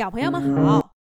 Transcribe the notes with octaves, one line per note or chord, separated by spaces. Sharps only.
C#3
C#3
C#3
D#3